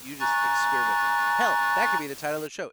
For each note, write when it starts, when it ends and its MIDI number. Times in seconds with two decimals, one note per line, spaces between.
0.20 1.97 80
0.20 1.97 82
0.20 1.97 85
0.20 1.97 90
0.20 1.97 93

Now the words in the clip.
you just experimenting. Hell, that could be the title of the show,